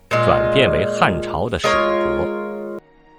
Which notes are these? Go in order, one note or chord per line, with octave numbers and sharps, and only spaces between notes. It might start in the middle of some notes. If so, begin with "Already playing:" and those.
A#2 G#3 F4
G#3 F4 A#4 C#5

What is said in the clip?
转变为汉朝的属国。